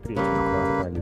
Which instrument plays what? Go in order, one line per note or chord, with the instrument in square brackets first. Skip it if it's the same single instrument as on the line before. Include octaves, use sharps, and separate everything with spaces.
[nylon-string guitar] C#3 G3 [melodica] A#3 B4